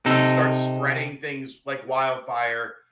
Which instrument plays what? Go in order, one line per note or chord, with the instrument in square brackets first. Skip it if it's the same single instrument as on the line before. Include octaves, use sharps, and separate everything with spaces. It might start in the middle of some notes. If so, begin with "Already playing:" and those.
[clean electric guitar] C3 D#4 A4